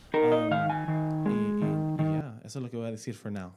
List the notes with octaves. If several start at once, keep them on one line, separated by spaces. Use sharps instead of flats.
D#4 A#4
D#5
D#3 F5
G#5
D#3
G#3
D#3
D#3